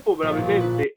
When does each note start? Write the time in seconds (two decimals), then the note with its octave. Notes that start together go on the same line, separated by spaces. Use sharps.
0.22 A#1
0.37 A#2
0.60 B4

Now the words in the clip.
probablemente